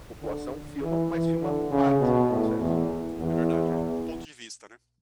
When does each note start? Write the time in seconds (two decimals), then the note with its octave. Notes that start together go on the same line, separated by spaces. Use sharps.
0.22 D3
0.81 E3
1.11 E3
1.41 D3
1.71 C#3
2.00 B2
2.30 A2
2.60 E2
3.19 E2